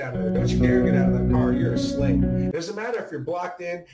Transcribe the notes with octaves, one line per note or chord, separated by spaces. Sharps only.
F#3
B1
B2
F#3
B1
B2
C#4
C#4
B1
F#3